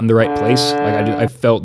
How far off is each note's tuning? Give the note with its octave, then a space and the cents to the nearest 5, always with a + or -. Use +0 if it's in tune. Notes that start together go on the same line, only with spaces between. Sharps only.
D3 -15